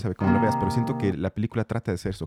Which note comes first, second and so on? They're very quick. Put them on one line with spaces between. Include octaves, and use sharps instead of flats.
D#3 C3 A#3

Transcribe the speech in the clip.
sabe cómo lo veas, pero siento que la película trata de hacer eso.